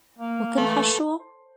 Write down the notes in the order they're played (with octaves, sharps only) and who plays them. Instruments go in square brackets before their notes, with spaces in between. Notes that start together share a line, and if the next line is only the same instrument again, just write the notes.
[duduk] A#3
[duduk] E3 [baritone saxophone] A3